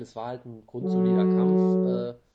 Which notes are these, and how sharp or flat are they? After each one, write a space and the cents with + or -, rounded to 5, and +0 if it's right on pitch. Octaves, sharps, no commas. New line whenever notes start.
F#3 +0 A4 +0